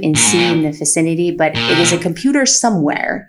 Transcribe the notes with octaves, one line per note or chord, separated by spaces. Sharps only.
A#2
G#2
A#2
A#2
C3
A#2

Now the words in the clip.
and see in the vicinity, but it is a computer somewhere.